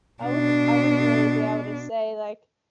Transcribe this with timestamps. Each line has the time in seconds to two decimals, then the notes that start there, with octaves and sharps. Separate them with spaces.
0.23 B2 D4